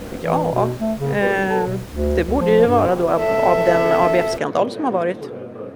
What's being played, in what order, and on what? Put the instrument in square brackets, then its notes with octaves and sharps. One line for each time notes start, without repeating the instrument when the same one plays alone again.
[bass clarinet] E3
B2
A3
C#3
G3
A4
B2
D2
D2
F3
G2
[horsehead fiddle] A4 E5